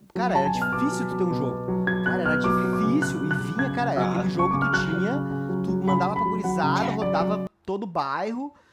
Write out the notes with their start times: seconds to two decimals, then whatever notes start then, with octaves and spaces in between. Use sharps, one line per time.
0.15 F#3
0.35 F#3 A5
0.45 G#5
0.54 B2
0.62 F6
0.73 B2 D6
0.92 F#3
1.11 F#3
1.31 B2
1.50 B2
1.68 F#3
1.87 F#3 G#6
2.06 B2 F#6
2.26 B2 F6
2.44 F#3 D6
2.63 F#3
2.73 D6
2.83 C#3
3.01 C#3 F#6
3.21 F#3
3.31 F#6
3.40 F#3
3.59 C#3 G#6
3.78 C#3
3.97 F#3
4.17 F#3
4.35 C#3 C#6
4.51 C#3 D6
4.62 F6
4.73 F#3 F#6
4.93 F#3
5.12 C#3
5.30 C#3
5.49 F#3
5.68 F#3
5.88 C#3 B5
6.07 C#3
6.16 B5
6.26 F#3
6.44 F#3 F#5
6.63 C#3
6.82 C#3
7.02 F#3 D5
7.20 F#3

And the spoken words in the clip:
Cara, era difícil tu ter um jogo. Cara, era difícil. E vinha, cara, Ah. aquele jogo que tu tinha, tu mandava pra gurizada, rodava todo o bairro.